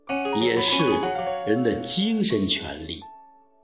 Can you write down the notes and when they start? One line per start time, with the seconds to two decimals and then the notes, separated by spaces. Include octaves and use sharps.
0.09 C#4 F#5
0.25 G#4
0.33 A#5
0.41 F#3
0.57 F#3 B5
0.68 B5
0.72 C#4
0.79 C#6
0.87 G#4 G#5
1.03 F#3 F#5
1.15 F5
1.19 F#3
1.26 C#5